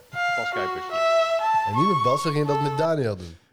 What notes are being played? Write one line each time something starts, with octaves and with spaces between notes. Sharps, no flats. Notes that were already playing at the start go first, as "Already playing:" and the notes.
F5
F#4
E5
A5
C#6
A4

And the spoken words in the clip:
Bas Kuipers, ja. En niet met Bas, we gingen dat met Daniel doen.